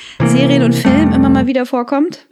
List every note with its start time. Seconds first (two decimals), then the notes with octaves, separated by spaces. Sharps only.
0.20 C3 E3 A#3
0.85 C2 F2 G3 A3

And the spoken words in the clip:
Serien und Filmen immer mal wieder vorkommt.